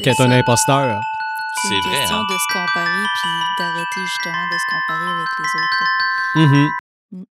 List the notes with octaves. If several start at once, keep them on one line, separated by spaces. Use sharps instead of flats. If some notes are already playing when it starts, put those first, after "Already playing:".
Already playing: F#7
A5
F#6
A5
A5
A5
A5 E7
F#6
F#6
B5 D7
B5 F#7
E7
B5
F#7
D6 E7
D6 D7
G6 B6
D6 G6
D6 A6
B5 G7
B5 F#7
B5
G6
G6 E7
G6 C7
C7
G6 B6
C6 A6
C6 A6
C6 A6
E6
C6
G6
C6 B6
C6 A6
G6
C6 A6
G6
G6
B5
B5 B6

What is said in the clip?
qu'elle est un imposteur. C'est C'est une vrai, question hein? de se comparer puis d'arrêter justement de se comparer avec les autres. là. Mhm.